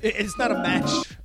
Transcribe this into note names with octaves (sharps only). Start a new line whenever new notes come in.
D#6
A#3 B3 C#4 E4 C#5 D#5
F5 G#5 F6 F#6
D3 G3 A3 C4 C#4 D#4
D#4 E4 D5 F#5 C6 D#6